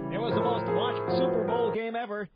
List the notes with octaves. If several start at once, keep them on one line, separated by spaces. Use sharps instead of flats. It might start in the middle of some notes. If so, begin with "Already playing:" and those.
Already playing: C#3 E3 G3
A2 F3 A#4
A4
A#4
G#4
A2 F3 F#4
B4
A#4